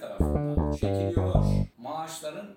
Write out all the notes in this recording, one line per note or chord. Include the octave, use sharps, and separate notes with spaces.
D2
D3
D2
G2
F#2
G1